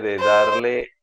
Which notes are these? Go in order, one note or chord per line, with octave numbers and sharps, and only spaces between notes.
C5